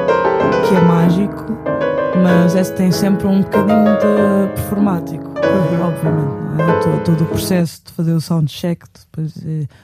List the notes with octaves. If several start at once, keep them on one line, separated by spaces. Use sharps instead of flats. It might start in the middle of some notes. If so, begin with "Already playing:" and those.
Already playing: D2 C3 F3 G#3 B4 C#5
A#4 C5
G4 A4
D2 C3 F3 G#3 C5
B4
A#4
A4 B4
D2 C3 D#3
D2 C3 D#3 C5 D5
B4 C#5
C5 D5
C5 D5
A2 E3 G#3 B4 C#5
A2 E3 G#3
G#2 D#3 G3 A#4 C5
D#5 F5
C#5 D#5
C5 D5
G#2 D#3 G3 C5 D5
F#2 C#3 E3
D5
F#2 C#3 E3 B4 C#5
G#2 F3 G#3
C5
G#2 F3 G#3 A4 B4
G#2 E3 G#3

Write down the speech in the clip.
que é mágico, mas é, tem sempre um bocadinho de performático, ah, Uhum. obviamente, não é? To- Todo, o processo de fazer o soundcheck, depois eh,